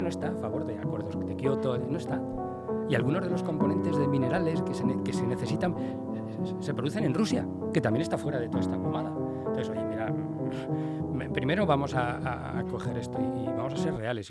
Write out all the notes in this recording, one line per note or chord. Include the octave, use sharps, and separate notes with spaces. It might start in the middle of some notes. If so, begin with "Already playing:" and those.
Already playing: F#2 E3
A3
D#4
E3
F#2
A3
B2
C4
F#4
A3
B2
F#3
G2
B3
E4
F#3
G2
F#3
A2
C4
A2
F#3
A2
D#3
F#2
A3
E4
D#3
F#2
D#3
C3
A3
E4
D#3
C3
D#3
E2
G3
E2
D#3
E2
F#3
B2
C4
E4
F#3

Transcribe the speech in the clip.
no está a favor de acuerdos de Kioto, no está. Y algunos de los componentes de minerales que se, que se necesitan se producen en Rusia, que también está fuera de toda esta pomada. Entonces, oye, mira, primero vamos a, coger esto y, vamos a ser reales,